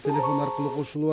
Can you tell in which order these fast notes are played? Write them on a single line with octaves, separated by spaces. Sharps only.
G#4 A5 A#5 C5 C#6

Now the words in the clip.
телефон аркылуу кошулуп